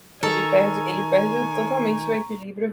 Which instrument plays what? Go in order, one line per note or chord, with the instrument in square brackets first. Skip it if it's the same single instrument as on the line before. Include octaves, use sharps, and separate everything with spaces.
[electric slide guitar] D#3 [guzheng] A4 [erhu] G#5 [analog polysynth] A#5 C#6